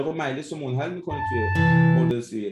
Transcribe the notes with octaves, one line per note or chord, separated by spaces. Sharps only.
F#2 A5
C3 E3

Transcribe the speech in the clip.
واقع مجلس رو منحل می‌کنه توی مورد